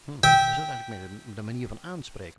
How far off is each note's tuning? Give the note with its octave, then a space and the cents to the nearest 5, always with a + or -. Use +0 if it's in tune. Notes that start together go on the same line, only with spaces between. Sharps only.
E5 -25 G5 -5